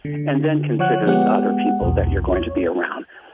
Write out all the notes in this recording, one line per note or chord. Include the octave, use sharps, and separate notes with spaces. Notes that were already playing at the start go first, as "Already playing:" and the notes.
D3
F3 C#5 F#5 F#6
G#3 B3 G4 F#5
B1 E2
C#5